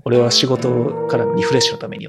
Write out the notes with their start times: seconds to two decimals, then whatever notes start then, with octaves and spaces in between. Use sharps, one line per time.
0.15 A3 G4 B4
0.56 A#2 E3
0.92 A#4